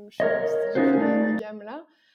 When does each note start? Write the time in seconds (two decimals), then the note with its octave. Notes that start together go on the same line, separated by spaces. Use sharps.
0.20 A#4 C#5 D#5
0.75 C#4 D#4 F4 F#4 C5
0.98 A3 D#4 D5